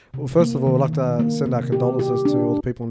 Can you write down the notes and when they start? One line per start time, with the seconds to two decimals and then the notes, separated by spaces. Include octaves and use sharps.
0.14 C3
0.40 A#3
0.67 D#3
0.93 D#3
1.19 A#3
1.46 C3
1.72 G4
1.99 G4
2.25 D4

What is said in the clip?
Well, first of all, I'd like to send our condolences to all the people in